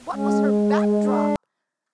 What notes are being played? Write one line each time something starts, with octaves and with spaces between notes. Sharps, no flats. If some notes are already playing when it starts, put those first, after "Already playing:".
G#3 C#4
D4